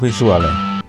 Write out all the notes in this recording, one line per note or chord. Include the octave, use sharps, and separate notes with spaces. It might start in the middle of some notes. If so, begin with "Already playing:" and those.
G2
A2
G2 E6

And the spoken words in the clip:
visuales.